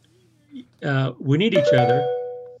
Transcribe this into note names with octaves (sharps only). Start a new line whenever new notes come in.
D5
B4
F#5
B4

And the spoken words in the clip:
uh, we need each other,